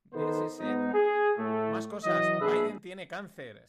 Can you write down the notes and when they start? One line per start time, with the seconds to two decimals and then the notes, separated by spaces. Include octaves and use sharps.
0.14 D#3 B3 D#4 A4 C5
0.59 G#2 B3 D#4
0.94 G#4
1.37 A2 A3
2.04 E3 F#3 D#5
2.41 A#1 B2 D4 G#4 B4 E5